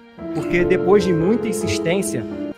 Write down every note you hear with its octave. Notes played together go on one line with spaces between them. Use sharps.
F2 E4
D4 F4
C3 F3
F4 A4
F2 F4 A4
A4 C5
C3 F3
G#4 B4
G#2 F4 A4
E4 G#4
F3
E4
G#2 E4
F3 D4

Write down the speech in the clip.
porque depois de muita insistência,